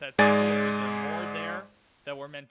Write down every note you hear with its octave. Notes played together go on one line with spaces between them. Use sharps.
G#2 G#3 D5 G#5 A6